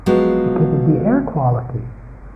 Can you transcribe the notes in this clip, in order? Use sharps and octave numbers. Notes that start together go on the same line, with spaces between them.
F3 F#3 G#3 B3